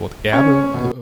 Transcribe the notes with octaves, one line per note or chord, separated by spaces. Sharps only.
C#4 C#5
B2